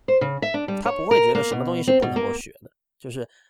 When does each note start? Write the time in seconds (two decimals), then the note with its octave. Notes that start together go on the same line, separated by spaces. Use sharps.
0.08 C5
0.21 C#3
0.42 E5
0.54 D4
0.68 G3
0.86 C#5
1.11 A#4
1.35 A#3
1.52 B2
1.87 C4
2.02 B2
2.16 A#3